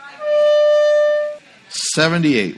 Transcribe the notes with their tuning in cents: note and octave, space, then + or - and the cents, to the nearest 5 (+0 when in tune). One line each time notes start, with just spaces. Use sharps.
D5 +25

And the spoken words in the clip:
78.